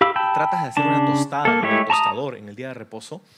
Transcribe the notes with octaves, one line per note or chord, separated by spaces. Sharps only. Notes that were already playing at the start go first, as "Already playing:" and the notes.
G4 F5 B5 E6
G5 A5 B5 E6 G6
C#3 D4 A5
A#3 A4
G#3 A3 E4 G4 C#5
A5 A#5 C#6 D#6